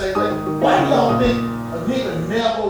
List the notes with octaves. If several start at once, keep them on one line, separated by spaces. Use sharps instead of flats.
G#2 D#6
D#3
D#3
D#4
C#3
A#3
A#2 D#6
A#2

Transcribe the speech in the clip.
same way. Why do y'all think a nigga never